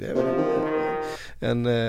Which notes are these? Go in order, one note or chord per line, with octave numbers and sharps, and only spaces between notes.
C3 F3
D#3
D#3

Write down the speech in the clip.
Det är väl en, en, en,